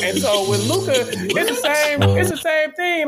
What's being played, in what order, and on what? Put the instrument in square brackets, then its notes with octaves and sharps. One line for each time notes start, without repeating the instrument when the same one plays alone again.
[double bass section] A2
G2